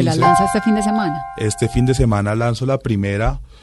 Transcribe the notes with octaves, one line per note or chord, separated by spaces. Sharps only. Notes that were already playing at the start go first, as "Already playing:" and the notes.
F5 G5 C6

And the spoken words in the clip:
Que la lanza este fin de semana. Este fin de semana lanzo la primera